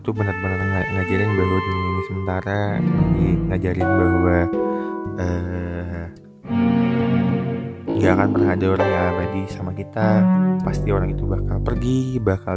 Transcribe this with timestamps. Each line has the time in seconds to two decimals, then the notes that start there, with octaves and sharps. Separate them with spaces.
0.16 A4
1.06 B3
1.28 G4 C6
2.65 D3 E3 F3 A#3
2.98 A1 D#3
3.80 E4 C#5 F#5
4.53 G#3 F#4 B4
6.45 F#2 C3 A#3
7.87 A1
8.02 G1
8.14 G#1
8.35 C#2
8.79 G4 A4 C5 D5 G5
10.01 F#3
10.64 G1